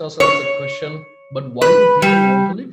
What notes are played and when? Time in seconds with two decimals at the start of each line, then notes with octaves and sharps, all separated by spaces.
0.20 C#5
1.62 B4
2.02 G3